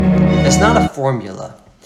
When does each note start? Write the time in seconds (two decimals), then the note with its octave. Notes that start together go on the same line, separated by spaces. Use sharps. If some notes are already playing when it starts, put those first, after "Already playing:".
Already playing: D#2 D#3 F#3
0.29 F#5